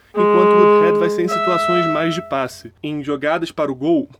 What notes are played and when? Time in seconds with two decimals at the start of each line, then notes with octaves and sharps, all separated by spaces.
0.15 G#3
1.29 E5